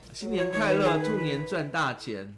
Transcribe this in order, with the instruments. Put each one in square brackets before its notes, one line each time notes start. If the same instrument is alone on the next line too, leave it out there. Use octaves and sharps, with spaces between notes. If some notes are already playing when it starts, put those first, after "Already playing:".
[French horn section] F#3
[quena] C#5
[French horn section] D#3 [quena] C#5
[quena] B4
G#4
B4